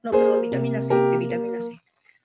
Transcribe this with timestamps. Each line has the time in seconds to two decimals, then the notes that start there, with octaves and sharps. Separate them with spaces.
0.12 A#3 G#4 C5
0.52 C3
0.90 A#3 G4 A#4
1.30 A#3